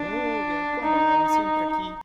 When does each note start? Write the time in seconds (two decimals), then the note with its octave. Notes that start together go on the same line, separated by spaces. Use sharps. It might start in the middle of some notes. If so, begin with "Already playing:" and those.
Already playing: D4
0.82 D#4
1.28 D#4